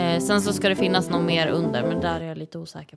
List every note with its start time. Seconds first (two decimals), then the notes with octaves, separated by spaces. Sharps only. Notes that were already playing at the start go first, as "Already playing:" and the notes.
Already playing: C3
0.10 G3 C4
0.27 G2
0.45 D3 F#3
0.61 D3
0.78 G3 B3 E4 A4
0.96 E3
1.12 B3 D4 G4 C5
1.29 E3
1.46 G3 D4 F#4
1.63 A3
1.80 C4 E4 A4 C5
1.97 E2